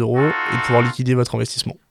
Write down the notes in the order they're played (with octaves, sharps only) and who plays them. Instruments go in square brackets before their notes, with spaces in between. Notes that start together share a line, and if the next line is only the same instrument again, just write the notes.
[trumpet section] C4 D#4 F4 F#4 A4